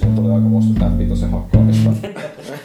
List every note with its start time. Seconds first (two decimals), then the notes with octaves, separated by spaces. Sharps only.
0.02 A2
0.76 F#1 F3
1.53 A2 D#3